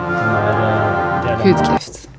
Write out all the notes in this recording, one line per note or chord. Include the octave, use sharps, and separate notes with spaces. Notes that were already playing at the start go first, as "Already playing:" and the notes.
Already playing: F2 D3 F3 C4
F4
G4
G#4
G4
D#2 D3 G3 A#3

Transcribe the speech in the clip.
Er, eh, det er den, Hudkreft.